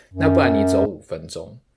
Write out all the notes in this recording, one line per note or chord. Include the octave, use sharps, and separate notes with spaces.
F#2